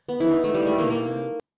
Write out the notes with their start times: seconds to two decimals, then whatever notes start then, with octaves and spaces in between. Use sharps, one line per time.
0.09 B3
0.20 E4
0.31 D#4
0.44 A3
0.54 G3
0.67 A3
0.78 A#3
0.90 A#3